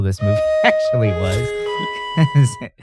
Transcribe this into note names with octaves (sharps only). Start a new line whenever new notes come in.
D#5
G#4
B5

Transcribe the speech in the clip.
this movie actually was because